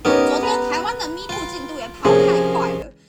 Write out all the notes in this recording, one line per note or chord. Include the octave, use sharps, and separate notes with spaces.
B3 C#4 D#4 G4 A#4
B4 A#5
F4 G5
C3 F3 A#3 C#4 G#4